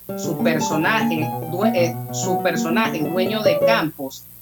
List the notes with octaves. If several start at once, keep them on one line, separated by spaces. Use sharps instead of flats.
G3
D3
A#3 G5
G3
A5
G2 G#5
D3 A5
A#3 G#5
B2
G#5
B2
G5
B2
A#3 F#5
B2
B2
B2
F#3
F#3
A#3
A#3
D3 F5
F#3 E5
A#3
D3 E5
E3 D5
E3 C#5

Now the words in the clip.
su personaje, eh, su personaje dueño de campos